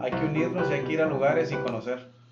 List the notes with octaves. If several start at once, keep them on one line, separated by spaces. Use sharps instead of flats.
C2
B2 G3
C2 G4 B4
B2 G3
C2
B2 G3
C2 G4 B4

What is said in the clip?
Hay que unirnos y hay que ir a lugares y conocer.